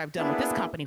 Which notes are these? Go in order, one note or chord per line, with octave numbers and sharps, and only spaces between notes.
A#3 B3 D4 E4 G#4